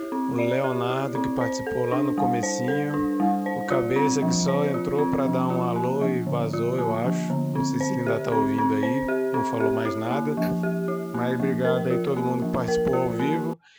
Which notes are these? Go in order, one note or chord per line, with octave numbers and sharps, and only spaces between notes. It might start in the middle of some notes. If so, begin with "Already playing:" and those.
Already playing: E4 G4
C4
D5
G4
E4
C4
C5
A4
D4
G3
C5
A4
D4
G3
C5
F4
C4
F3
C5
F4
C4
F3
F4
A#3
F3
D3
F4
A#3
F3
D3
C4
C5
G4
C4
C4
C5
G4
C4
G4
E4
A#3
F3
G4
E4
A#3
F3
A#4
F4
A#3
F3
A#4
F4
A#3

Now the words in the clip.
o Leonardo que participou lá no comecinho, o Cabeça que só entrou para dar um alô e vazou, eu acho. Não sei se ele ainda está ouvindo aí, não falou mais nada. Mas obrigado aí todo mundo que participou ao vivo.